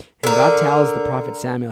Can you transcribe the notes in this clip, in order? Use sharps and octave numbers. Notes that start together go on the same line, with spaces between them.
D3 A#4